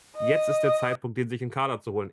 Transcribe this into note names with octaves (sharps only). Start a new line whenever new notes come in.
D#5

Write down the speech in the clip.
Jetzt ist der Zeitpunkt, den sich in Kader zu holen.